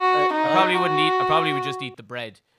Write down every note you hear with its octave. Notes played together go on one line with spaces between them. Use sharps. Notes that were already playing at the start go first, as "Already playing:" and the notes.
Already playing: F#4
D#4
F#4